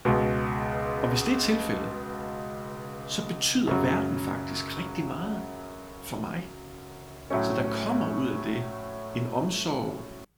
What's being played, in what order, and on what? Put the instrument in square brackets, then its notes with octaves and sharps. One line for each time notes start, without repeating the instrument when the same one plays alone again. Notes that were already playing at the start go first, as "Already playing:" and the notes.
[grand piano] C#2 B2 G#3
F#2 C#3 F#3
A2 F#3 A3 C#4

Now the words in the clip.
Ja. Og hvis det er tilfældet, så betyder verden faktisk rigtig meget for mig. Så der kommer ud af det en omsorg,